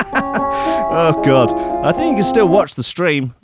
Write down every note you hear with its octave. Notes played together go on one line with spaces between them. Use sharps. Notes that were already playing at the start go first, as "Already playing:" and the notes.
Already playing: G4
C#4
C#4
E4
C#4
G#3
F4
F4
C4
C4
E4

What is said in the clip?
oh God, I think you can still watch the stream.